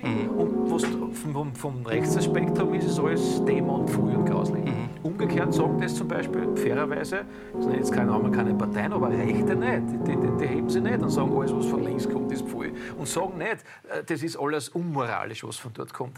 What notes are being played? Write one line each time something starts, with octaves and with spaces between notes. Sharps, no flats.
A#3 C#4
G#3 C4
G#3 C4
G#3
F#3 A#3
D#3 F#3
F3 G#3
F#3 A#3
F3 G#3
D#3 F#3
C#3 F3
G#3 C4
F#3 A#3
F3 G#3
F3 G#3
F#3 A#3
C3 D#3
G#2 C3
D#3 F#3
F3 G#3
C#3 F3
C3 D#3
C#3 F3
D#3 F#3
F#3 A#3
A#3 C#4
F#3 A#3
G#3 C4
F#3 A#3
G#3 C4
F#3 A#3
G#2 C3
G#2
G#2
F#2
G#2
F#2 A#2
A#2 C#3
G#2 C3
F#2 A#2
C#3 F3
F#2 A#2
F#2 A#2
F#2 A#2
F#2
F#2 A#2
G#2 C3
C3 D#3
C#3 F3
F3 G#3
F#3 A#3
F#3 A#3
A#3 C#4
G#3 C4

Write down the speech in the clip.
Mhm. Und was vom, vom Rechtsspektrum ist, ist alles Dämon, Pfui und Grauslich. Mhm. Umgekehrt sagen das zum Beispiel fairerweise, das sind jetzt keine Namen, keine Parteien, aber Rechte nicht. Die, die, die, heben sie nicht und sagen, alles, was von links kommt, ist Pfui. Und sagen nicht, äh, das ist alles unmoralisch, was von dort kommt.